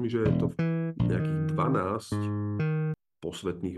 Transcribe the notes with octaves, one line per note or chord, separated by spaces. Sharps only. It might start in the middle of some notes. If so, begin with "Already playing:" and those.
E1
E3
A#1
D#3
G#2
D#3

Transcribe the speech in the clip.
mi, že je to nejakých 12 posvetných